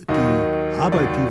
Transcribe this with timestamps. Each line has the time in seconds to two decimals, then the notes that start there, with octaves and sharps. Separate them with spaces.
0.09 D#2 D#3 F#3 D#5
0.92 D#2 D#3 F#3 D5